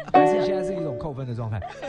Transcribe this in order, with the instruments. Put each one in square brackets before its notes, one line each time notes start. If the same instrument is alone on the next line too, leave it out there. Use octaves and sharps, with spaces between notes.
[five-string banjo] D4 F#4 F#5